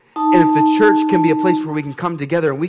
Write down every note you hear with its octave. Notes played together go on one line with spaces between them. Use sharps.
D#4 A5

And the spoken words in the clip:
And if the church can be a place where we can come together and we